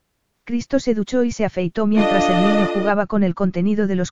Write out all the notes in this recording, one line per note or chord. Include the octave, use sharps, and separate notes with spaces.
D4 F4 A4 D#5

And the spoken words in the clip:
Cristo se duchó y se afeitó mientras el niño jugaba con el contenido de los